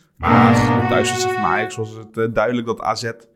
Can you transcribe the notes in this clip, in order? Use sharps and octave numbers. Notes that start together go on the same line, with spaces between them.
G#2 B2 A#3 B3 D4
F#4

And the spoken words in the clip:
Maar de thuiswedstrijd van Ajax was het eh, duidelijk dat AZ